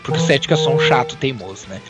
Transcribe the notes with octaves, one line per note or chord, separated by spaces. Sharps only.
D#3
E3
D#3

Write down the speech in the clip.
Porque o cético é só um chato teimoso, né?